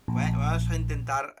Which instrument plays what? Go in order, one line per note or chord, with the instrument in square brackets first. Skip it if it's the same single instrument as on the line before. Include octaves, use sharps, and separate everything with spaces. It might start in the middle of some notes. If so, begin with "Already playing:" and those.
[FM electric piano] A#1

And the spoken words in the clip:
va- vamos a intentar.